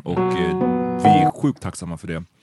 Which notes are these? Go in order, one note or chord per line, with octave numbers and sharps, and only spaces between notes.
F#3
B3
D#3 F#5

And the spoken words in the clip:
Och Mm. eh, vi är sjukt tacksamma för det.